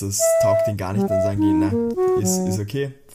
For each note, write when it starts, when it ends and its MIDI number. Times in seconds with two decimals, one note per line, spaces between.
0.20 0.68 76
0.94 1.08 55
1.09 1.27 76
1.38 1.67 63
1.70 1.95 58
1.96 2.21 66
2.22 2.54 54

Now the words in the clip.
das taugt ihn gar nicht. Dann sagen die, na, ist, ist okay,